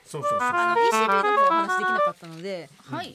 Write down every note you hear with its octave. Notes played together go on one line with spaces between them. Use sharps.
D5
B3
F4
A#4
A3
G3
G#4
C#5
E4
F#4
F#4
D5